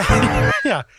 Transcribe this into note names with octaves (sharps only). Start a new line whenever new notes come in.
E1 D2 A2 D3
A#2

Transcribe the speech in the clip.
yeah,